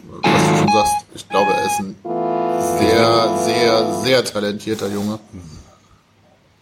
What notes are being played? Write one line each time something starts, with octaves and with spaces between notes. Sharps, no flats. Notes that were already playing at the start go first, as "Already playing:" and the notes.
G#2 D#3 F#3 F4 A4 G#5
G#5
G#5
E3 A3 B3 F4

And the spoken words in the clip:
Was du schon sagst, ich glaube, er ist ein sehr, sehr, sehr talentierter Junge.